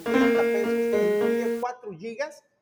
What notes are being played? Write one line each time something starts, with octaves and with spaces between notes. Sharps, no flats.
A#3
C4
A#3
A#3
A#3
G#3
A#3